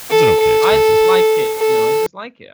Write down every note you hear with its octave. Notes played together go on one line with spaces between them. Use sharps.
A4
A4
A4